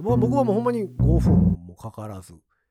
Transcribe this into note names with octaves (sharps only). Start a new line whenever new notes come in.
B2
B1
A#1 F#2 F3 G3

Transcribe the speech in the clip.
僕はもうほんまに5分もかからず